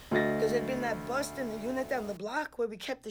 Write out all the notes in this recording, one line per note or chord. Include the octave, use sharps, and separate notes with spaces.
D2 F#4 D#5 A6 A#6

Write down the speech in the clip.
Cause there'd been that bust in the unit down the block where we kept the